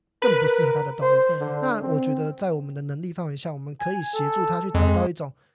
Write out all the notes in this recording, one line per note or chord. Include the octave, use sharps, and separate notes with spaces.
A#4 B4
C5
D3
C4
G#5
A4
F2 G#3